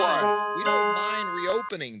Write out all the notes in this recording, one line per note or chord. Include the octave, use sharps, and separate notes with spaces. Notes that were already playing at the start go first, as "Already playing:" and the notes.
Already playing: C6 D#6 G#6 D#7 F#7
G#3
G#3 C6 D#6 F#6 C7 F7